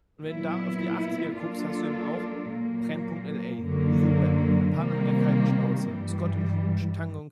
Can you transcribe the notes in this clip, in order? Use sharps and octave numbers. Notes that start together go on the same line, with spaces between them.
A#2 F#3 B3 E4
F#3 A#3 D4 F4 A4
A#2 F#3 A#3
F#2 D3 F#3 A#3
C3 D#3 G3 A#3
G2 E3 G3